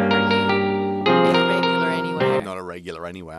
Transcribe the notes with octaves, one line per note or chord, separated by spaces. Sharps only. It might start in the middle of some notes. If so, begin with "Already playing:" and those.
Already playing: G2 G3 A#3 C#4
A#4
A#4
G4
C3 F3 C4 G#4
A#4
A#4
C3 G3 C4